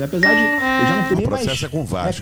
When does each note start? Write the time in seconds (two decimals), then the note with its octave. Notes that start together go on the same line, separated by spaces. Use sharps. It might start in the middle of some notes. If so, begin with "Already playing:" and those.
0.23 D4 A#6
0.60 C4